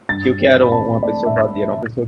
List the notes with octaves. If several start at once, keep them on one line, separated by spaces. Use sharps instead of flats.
G2 A6
C4
B5
C4 A5
A3 D5
E5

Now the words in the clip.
Que o que era uma pessoa vadia? Era uma pessoa